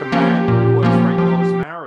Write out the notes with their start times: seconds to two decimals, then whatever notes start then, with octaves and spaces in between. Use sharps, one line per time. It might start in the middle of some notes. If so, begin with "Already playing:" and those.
Already playing: G4
0.12 F3 A#3 C#4
0.48 A#2
0.83 F3 A#3 C#4
1.18 F3 G4